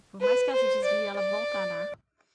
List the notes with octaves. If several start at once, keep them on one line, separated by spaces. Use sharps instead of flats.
B4
C5
D5
D5